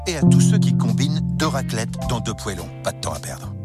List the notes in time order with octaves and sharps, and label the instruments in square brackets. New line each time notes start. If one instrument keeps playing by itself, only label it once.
[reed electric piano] C3 F3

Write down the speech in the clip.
Et à tous ceux qui combinent deux raclettes dans deux poêlons. Pas de temps à perdre.